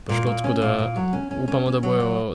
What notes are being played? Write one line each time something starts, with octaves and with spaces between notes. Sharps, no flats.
A#2
A#2
C#4
A#2
A#2
F#3
C#4
C#4
C#4
C#4
F#3
F#3